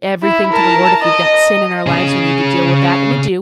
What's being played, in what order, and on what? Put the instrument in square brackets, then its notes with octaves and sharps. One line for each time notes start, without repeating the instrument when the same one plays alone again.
[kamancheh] E4
A#4 A5
D#5
[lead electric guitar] C#3 G#4